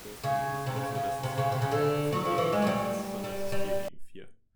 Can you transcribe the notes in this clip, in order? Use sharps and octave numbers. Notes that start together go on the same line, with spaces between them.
C#3
C3
C#3
C#3
C3
C#3
C3
C#3
D3
F#3
F3
E3
G#3
F#3
G3
G3
G3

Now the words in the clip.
Ghost Hunt ist es nicht so, dass es äh, 4 gegen 1 ist, sondern es ist 4 gegen 4.